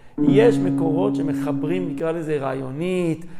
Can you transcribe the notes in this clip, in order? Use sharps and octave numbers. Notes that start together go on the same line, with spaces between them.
D3
C#3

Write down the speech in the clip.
יש מקורות שמחברים, נקרא לזה רעיונית,